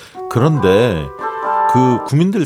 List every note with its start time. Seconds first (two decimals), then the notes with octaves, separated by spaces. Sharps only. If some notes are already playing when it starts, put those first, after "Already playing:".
0.15 F#4
0.55 G4 B4 C5
1.19 A4 C5 D5
1.42 G3 F5 A5
1.90 D#3